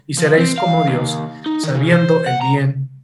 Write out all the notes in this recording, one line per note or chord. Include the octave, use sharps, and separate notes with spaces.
F3
C4
F5
D#2
D#4
D#3
C#3
C5
F#5
A#5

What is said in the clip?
y seréis como Dios, sabiendo el bien